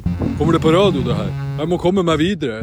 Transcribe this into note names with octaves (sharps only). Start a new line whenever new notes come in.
F2 F3
A#3 C#4
C#3 G#3 B3
F#3 A#3
C#3 F#3
F3
D#3 F#3
C#3